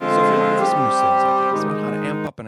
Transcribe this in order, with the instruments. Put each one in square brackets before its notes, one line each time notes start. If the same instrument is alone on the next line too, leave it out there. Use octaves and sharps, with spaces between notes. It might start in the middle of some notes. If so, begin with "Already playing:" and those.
Already playing: [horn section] D3 F3 G#3 C4 F4
G3 C4 G4
G#2 D#3 G#3 D#4